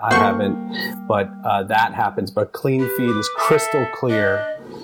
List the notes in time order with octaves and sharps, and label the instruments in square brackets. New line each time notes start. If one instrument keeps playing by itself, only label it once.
[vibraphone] G3 [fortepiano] A#3 [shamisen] F#4 A4 [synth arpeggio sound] C5 C#6
[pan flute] G4 [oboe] B4
[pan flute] D6
[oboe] A4 [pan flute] E5
[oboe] D4 [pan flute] D#5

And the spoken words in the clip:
I haven't, but uh, that happens. But clean feed is crystal clear,